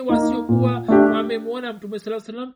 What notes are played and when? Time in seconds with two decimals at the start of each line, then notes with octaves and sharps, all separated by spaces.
0.09 A#3 D#4
0.49 A#2
0.88 A3 D4 G4